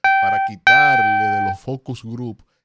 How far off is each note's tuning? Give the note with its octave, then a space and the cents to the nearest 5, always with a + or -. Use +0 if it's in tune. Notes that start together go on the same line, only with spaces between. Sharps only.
G5 -15
G5 -20